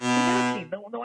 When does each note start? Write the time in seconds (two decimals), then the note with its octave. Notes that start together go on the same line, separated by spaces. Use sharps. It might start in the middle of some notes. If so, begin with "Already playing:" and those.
Already playing: B2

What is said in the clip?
Primeiro, assim, não, não